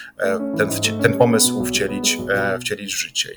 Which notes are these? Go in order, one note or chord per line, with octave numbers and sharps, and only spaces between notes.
A3
C#4
E3
G#2
A3
C#4
G#3
B3
B2
B1
G#3
B3
G#3
B1
B2